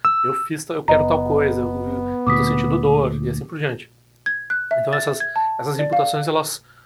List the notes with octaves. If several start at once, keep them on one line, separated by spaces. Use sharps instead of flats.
E6
F#1 B3 D#5 A#5
D2 A#2 D6 D#6 B6
G#6
F#6
E5
A6
G#6
A5
D5
F5